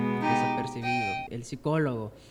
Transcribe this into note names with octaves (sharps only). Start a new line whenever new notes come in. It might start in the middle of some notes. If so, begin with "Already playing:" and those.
Already playing: B2 G#3 B3
D#4 G4
D#5 G5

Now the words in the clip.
desapercibido. El psicólogo